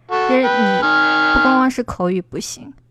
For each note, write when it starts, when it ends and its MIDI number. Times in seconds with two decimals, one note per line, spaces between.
0.11 0.34 66
0.11 0.34 69
0.11 0.34 85
0.44 0.79 71
0.44 0.79 79
0.44 0.79 83
0.82 1.57 51
0.82 1.57 80
0.82 1.57 89